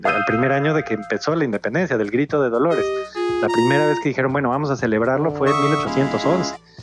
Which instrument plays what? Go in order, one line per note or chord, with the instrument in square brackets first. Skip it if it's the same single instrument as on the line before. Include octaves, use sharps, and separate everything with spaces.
[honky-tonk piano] F5 D#6 E6 G6 D#7
[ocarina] G4 [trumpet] D#5
[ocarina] F4 [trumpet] G#4
[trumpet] A#5
[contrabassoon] D3
[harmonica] E5 C#6 D#6
[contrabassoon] D#1 [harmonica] G#3 E4 F4
[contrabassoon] C#2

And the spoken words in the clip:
al primer año de que empezó la independencia, del grito de Dolores. La primera vez que dijeron, bueno, vamos a celebrarlo fue en 1811.